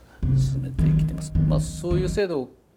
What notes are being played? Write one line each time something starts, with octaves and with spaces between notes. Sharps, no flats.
C3
D#3
D#3
D#3